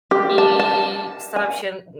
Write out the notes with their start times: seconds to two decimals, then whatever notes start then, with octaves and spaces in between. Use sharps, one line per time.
0.11 G4
0.38 A5
0.60 A5
1.36 G#5